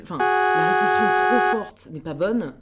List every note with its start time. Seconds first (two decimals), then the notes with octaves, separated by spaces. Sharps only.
0.20 F#4 G#4